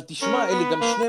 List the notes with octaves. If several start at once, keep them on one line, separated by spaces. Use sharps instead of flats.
C#4 A#4
B3 B4
A#3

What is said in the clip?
תשמע, אלה גם שני